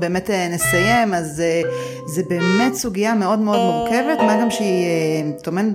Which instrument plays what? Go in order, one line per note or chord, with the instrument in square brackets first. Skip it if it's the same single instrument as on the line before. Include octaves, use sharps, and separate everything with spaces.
[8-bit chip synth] G1 C3 [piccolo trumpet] E5
[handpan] C3 C5 [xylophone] B4 G6
[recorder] G4 [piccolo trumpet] A#4
[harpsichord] A#3 [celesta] F5
[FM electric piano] G4 B4 E5 [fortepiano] D#5 A5 A#5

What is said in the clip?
באמת נסיים אז זה באמת סוגיה מאוד מאוד מורכבת מה גם שהיא טומנת